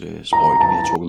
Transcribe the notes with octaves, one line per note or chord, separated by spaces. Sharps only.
A#5
A5